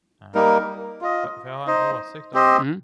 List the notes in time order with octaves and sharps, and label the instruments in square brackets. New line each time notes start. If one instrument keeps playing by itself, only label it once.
[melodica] G3 A#3 D#4 A#4
F4 D#5
D#4 C5 D#5
C4 G4 C5 D#5